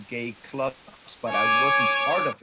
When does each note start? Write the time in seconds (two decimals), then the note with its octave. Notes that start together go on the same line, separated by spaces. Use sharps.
1.29 C#5 G#5 D6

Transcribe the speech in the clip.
gay clubs, but I wasn't part of